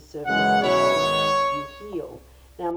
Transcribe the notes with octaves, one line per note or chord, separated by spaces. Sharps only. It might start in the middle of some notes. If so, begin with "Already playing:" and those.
F#2 C#3 E3 G#3 F#5
B2 F#3 C#4 E4 C#5
G#2 D#3 G#3 B3